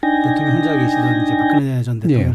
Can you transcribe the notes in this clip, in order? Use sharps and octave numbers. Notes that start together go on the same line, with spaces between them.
D4 D#4 G5 G#5 A#6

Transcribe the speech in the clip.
대통령 혼자 계시던 이제 박근혜 전 대통령 네.